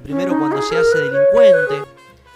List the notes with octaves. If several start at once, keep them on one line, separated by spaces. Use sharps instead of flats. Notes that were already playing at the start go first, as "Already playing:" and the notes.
C#4
D#4
G#4
A#4
B4
C#5
C#5
B4
G#4